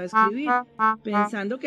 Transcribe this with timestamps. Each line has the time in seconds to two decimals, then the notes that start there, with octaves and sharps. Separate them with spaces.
0.14 A3
0.47 B3
0.80 A3
1.13 G#3